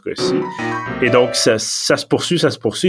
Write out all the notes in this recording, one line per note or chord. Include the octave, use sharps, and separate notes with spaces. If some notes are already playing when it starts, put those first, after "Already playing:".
B2 D3 F3 F#3 C4
A#5 B5
A#2 D#4 G5 A#6 B6 D#7
B5 C#6 G6
B1 C3 A#3
G4 C#5 D5 E5